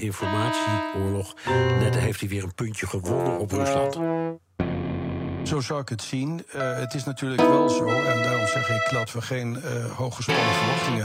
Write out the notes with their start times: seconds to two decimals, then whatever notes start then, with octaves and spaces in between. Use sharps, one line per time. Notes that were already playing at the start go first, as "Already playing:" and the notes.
0.19 D#4 E4
1.47 F#2 B2 C4 G4
3.04 F2
3.52 C#3
3.96 E3
4.60 F#1 F2
6.60 E5
7.38 B3 D#4 E4
7.87 E5
10.29 E3 F3 A3 C#4 F4 F#4 A4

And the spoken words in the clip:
informatieoorlog. net heeft hij weer een puntje gewonnen op Rusland. Zo zou ik het zien. Uh, het is natuurlijk wel zo, en daarom zeg ik dat we geen uh, hooggespannen verwachtingen